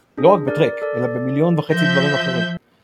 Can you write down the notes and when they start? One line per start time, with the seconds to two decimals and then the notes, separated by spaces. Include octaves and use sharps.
0.18 D4 G#4
0.48 A#4 D5
0.82 A4 D5
1.71 F3 E5 G6 A#6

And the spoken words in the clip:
לא רק בטרק, אלא במיליון וחצי דברים אחרים.